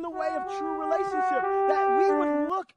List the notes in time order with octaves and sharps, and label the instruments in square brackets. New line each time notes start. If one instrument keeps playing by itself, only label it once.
[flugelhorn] F#4
G4
G4
F#4
G4
G4
D4